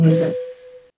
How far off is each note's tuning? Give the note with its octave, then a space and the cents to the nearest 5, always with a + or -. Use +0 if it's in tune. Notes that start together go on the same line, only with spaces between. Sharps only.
B4 +30